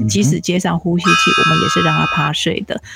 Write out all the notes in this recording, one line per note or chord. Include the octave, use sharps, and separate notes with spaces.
C#6 D#6 E6 G6 G#6 D#7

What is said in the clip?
即使接上呼吸器，我们也是让他趴睡的。